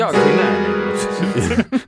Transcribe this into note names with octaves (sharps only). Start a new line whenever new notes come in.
G3 G#3 F#4 G#4 A#4 B4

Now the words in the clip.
jaa, aga sa ei näe neid ju otseselt.